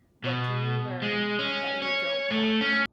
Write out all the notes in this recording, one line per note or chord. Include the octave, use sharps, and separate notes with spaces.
B2
G#3
C#4
C#5
A3
C#4